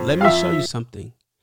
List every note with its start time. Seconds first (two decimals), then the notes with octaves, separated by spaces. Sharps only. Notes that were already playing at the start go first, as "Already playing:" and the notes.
Already playing: F2
0.21 F5
0.24 F3 E5